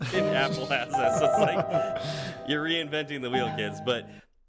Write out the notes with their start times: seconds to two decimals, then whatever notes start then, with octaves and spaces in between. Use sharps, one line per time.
0.14 G2 D#3 D#5
0.93 G5
1.04 E5
1.13 D#5
1.24 E5
1.34 G5
1.74 E5
3.33 G#2 D#3 G5